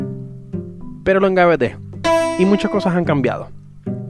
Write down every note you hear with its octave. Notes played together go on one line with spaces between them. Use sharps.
E4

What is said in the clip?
Pero lo engaveté. Y muchas cosas han cambiado.